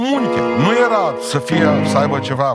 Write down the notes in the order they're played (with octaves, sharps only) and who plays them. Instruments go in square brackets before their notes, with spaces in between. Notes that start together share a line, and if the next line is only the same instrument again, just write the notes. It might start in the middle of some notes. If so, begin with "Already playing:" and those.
[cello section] A#3 F4 G#4 [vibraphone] B4 D#5 B5
[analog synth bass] G#2 [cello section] C3 D#3 C4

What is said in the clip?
munte. Nu era să fie, să aibă ceva